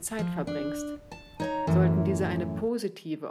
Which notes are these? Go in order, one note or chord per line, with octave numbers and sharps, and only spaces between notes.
F3
D4
A5
D#4 C#5 A#5
F#2 A2 E3